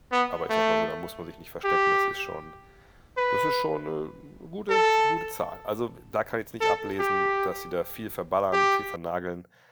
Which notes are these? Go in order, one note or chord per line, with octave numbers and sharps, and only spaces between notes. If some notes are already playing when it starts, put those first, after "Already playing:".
B3
A3
G4
B4
A4
A4
G4
G4